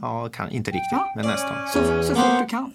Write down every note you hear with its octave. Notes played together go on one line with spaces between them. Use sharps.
G5
C#4 D5
E2
A#3 B3 G4 C5 F#5 C6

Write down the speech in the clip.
Ja, kan, inte riktigt, ja. men nästan. Så, så fort du kan?